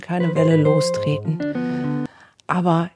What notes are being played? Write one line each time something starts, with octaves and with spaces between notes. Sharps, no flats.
F3 B4
G#2 C5
G#2 B4
F3 C5
F3
G#2
G#2
F3
D2 D4
F3 B3
D2
D3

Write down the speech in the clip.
keine Welle lostreten. Aber